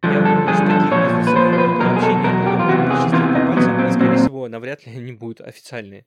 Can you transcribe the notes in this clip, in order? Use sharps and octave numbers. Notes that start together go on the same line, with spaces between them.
G2 D3 F3
A4
G2 D3 F3 G#4
A4
A#2 F3 C#5
B4
A#2 F3 C5
C5
B4
E2 B2 F#3 A#4
G#4
A4
E2 B2 F#3 A#4
G4
F4
E2 C3 E3 F#4
G#4
E2 C3 E3 F4
D#4
A#2 F#3 B3
C4
A#2 F#3 C4